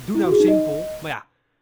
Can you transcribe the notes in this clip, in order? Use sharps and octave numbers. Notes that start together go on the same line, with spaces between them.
E4
F#4
G#4
D#4
D#5